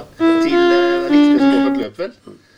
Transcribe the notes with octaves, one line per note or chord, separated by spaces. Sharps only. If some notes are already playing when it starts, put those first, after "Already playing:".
E4
F4
D4
C#4